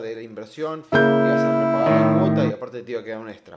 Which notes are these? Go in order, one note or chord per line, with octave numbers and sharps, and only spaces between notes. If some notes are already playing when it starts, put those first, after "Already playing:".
C#3 A#3 E4 G6
A2 D#3 C#5